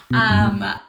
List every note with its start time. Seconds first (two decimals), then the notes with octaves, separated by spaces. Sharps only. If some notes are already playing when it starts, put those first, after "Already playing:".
0.10 B2
0.30 G2
0.40 A2